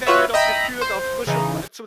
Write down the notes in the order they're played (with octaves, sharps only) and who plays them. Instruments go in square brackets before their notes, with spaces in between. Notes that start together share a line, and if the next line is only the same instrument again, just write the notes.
[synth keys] F4 F#4 B4 C#5 E5
D#5 E5 G5 A#5 B5
C5
C#3 E3 D#4